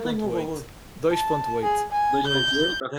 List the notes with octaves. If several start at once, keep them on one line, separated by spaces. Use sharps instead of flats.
A5
G#4
G#5
G6